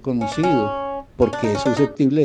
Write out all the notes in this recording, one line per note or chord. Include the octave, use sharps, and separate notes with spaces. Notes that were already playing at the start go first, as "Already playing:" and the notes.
C#4
D4
C#4
C#4
D4
D#4
C#4
D4
D#4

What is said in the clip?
conocido, porque es susceptible